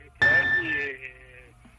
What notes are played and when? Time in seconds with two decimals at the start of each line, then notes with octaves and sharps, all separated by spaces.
0.22 A6